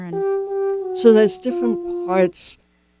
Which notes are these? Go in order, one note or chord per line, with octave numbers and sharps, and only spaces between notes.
G4
G4
F#4
F4
F4